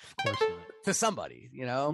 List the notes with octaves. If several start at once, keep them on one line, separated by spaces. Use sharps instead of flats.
G5
C#5
C6
A4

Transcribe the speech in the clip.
Of course not. To somebody, you know.